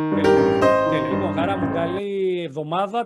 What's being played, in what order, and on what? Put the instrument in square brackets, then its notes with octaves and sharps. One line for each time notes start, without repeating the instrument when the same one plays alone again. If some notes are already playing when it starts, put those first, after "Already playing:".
Already playing: [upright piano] D#3
G2
[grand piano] G4 A#4
[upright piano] A1
[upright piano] A1 [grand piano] C5 D#5
[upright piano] D#3
G2
A1
A1